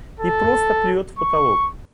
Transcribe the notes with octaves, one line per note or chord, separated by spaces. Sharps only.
A4
C#6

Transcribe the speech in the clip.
И просто плюет в потолок.